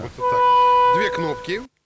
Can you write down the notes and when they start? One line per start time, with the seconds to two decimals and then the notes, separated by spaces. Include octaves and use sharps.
0.21 B4